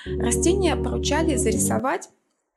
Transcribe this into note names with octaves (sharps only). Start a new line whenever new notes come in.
D2 C#3 F#3
A#3
A#3
B3
D#4
C#4
G2 D3 G3 C4
A#3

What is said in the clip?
растения поручали зарисовать